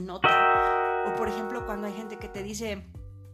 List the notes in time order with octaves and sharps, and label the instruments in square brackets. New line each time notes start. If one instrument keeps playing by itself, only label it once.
[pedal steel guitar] F#4 A#4 D#5 E5 G5